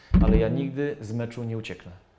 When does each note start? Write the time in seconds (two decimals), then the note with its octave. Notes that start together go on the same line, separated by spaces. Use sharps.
0.14 F3
0.21 D#3
0.27 G3
0.34 E3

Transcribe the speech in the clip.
ale ja nigdy z meczu nie ucieknę.